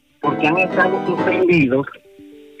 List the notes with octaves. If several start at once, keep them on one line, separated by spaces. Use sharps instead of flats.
D#3 A3 C4 E4 F#5
F#5
E5
D#3 G3 B3 D#5
F#5
G5
B5
A2 F#3 C4 D#4 A5